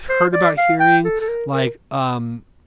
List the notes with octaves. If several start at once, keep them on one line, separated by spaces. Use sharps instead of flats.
C5
D5
F5
G5
A4
A4
A#4
A#4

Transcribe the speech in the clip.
heard about hearing, like um,